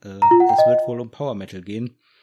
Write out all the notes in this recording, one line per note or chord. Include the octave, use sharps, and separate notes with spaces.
A#5
F4
F#5
G5
D#5